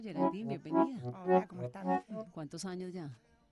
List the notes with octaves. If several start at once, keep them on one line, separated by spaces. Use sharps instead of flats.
F#3 C#4 E4
C#3
F#3 C#4 E4
B2
F#3 C#4 F#4
B2
F#3 C#4 F#4
A3